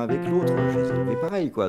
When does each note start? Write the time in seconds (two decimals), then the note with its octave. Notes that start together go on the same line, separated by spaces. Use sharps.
0.09 F3
0.26 F3
0.41 C3 B4
0.57 C3
0.74 C3 B4
0.90 C3
1.06 B4